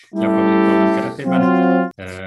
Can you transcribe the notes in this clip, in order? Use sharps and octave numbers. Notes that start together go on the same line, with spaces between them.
G3 A3 C#4 E4 G4 A4
F#3 C4 F4